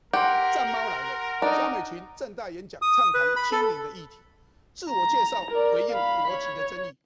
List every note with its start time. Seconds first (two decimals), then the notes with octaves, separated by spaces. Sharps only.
0.13 G4 A#4 F#5 C6
1.42 D4 D#4
2.82 D#6
3.14 B4
3.36 B5
3.52 A4
4.89 A#5
5.51 A#4 D5
5.91 F5 B5
6.30 C#5